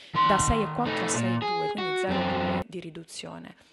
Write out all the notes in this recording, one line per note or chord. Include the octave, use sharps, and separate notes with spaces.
D#3 C6
A3 D#4
A#2
G#4
F#4
F#2 C4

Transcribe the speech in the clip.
da 6,4 a 6,2, quindi 0,2 di riduzione.